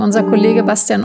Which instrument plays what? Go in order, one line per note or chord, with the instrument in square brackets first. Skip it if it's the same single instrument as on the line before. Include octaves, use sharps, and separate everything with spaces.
[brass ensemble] F#3 G3 D4 D#4 G#4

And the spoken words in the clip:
unser Kollege Bastian